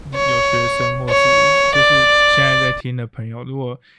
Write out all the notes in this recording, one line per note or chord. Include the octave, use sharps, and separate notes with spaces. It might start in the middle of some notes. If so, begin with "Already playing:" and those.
C#5
C#5
D5